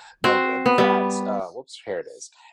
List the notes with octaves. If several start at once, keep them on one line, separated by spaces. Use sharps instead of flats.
C4 F#4 C5
B3
G3 B3